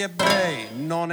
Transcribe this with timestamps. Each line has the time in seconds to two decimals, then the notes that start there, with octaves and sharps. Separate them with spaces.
0.19 C5
0.23 E4
0.26 C#5
0.30 F5